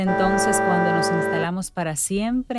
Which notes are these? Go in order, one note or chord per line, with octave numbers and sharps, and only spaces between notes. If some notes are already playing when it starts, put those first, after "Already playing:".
A2 G3 G4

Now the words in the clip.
entonces cuando nos instalamos para siempre